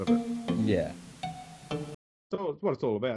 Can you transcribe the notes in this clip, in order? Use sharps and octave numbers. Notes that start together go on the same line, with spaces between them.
A#3
F2
F#5
D3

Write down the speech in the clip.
of it. Yeah. So it's what it's all about.